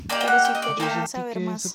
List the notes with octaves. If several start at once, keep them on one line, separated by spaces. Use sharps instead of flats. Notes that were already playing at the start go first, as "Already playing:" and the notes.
A#3 D#4 G4 D5
G5
F#5
G5
D#5
D5
A#3 D#4 G4 A4